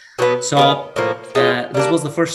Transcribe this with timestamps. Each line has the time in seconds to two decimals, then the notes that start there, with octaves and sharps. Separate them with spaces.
0.19 B2 F#3 B3
0.57 G3 B3
0.61 D#3
0.96 A2 F3 A#3
1.35 G#3 C#4 F4
1.74 G3 A#3 D4